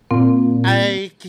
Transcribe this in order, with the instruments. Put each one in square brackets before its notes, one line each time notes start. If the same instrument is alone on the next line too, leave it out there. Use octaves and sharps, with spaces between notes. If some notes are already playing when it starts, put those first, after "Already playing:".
[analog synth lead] A#2 [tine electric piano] A#3 [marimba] C4